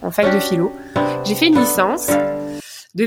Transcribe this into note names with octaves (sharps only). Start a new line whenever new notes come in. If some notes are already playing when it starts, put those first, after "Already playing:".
C#4 D4 F#4 G4
C3 B3 C4 D4
B3 D4 A4
D3 G3 A4 F5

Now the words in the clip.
en fac de philo. J'ai fait une licence de